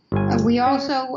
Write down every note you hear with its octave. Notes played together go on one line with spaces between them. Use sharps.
G1 G#5
C#4